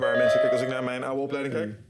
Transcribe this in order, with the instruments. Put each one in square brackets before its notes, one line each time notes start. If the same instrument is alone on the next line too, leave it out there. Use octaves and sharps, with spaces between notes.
[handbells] C#5
D#5
E5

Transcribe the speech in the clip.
waar mensen... Kijk, als ik naar mijn oude opleiding kijk,